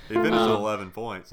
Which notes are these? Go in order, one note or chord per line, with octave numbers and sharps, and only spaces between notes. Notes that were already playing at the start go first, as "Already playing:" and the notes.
A3 F4
F4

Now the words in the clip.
he finished with Um, 11 points.